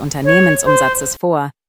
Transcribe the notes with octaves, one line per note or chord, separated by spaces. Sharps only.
C#5
C5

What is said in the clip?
Unternehmensumsatzes vor,